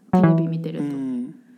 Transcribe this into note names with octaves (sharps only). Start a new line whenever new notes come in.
F#3
E3